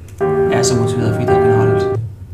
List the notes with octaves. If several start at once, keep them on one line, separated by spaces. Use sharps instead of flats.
D#2 G4
D#3 F#3
D#2
D#3 F#3
D#2 G4
D#3 F#3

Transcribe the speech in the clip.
er så motiveret for idræt generelt.